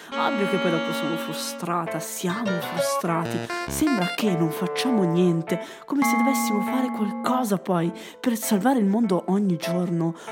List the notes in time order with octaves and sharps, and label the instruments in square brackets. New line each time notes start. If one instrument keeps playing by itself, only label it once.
[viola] A#3 C#4
[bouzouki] D4
G3 A#4
A3 B3 C4 D4
C#4 C#5 G#5
[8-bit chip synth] A#2
F4
C#2
F4
F5
[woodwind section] D3
[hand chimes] A#3 G#5 C#6 C7